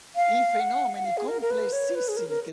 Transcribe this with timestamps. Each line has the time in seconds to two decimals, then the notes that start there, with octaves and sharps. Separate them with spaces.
0.16 F5
0.60 F#5
1.05 F5
1.17 G#4
1.28 A#4
1.42 A#4
1.50 B4
1.73 C#5
1.95 B4
2.08 G#4
2.17 A#4
2.29 A#4